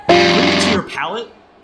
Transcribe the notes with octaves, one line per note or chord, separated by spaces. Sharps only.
F2 G3 F4